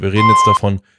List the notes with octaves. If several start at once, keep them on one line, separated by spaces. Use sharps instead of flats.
C6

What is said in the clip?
wir reden jetzt davon